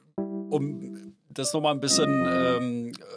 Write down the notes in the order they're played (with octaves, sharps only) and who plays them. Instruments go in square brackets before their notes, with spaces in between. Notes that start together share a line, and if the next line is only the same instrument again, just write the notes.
[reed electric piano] G3 E4
D5
[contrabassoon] C#2 [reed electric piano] F#3 C4 [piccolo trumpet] D#5
[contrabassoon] F2